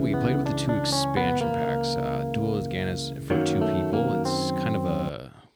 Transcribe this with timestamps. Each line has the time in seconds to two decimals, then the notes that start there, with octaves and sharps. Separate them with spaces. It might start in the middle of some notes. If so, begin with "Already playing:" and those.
Already playing: C#2 C#3 E3
0.14 B3
0.46 D4
0.69 D4
0.92 C#4
1.17 B3
1.41 A#3
3.30 F#2 D#3 F#3 A#3
3.61 A3
3.93 A#3
4.25 C4